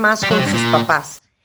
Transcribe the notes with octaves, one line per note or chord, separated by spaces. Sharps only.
G3
F#3
C3
G2
A#2